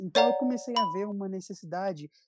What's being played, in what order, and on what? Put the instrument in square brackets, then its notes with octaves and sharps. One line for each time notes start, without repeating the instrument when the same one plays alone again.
[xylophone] C#5 D5 F#5 A#5
B5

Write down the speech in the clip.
Então, eu comecei a ver uma necessidade